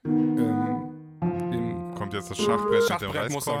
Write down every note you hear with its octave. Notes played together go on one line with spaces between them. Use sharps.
D#3 B3
B3
F3
G#3 G#4
A#4